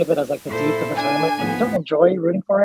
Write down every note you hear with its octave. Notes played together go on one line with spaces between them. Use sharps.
A#2 E4 A4 C5
D4 G#5
D#2 A2 F3 B3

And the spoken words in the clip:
of it as like the Duke of the tournament, where you don't enjoy rooting for